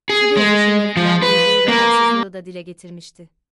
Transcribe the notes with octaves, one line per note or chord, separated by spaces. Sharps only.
G#4
G#3
F3
B4
A#3